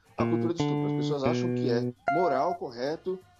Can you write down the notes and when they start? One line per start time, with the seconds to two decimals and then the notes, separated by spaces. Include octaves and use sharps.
0.20 A#2
0.60 D3
1.26 B2
2.08 F5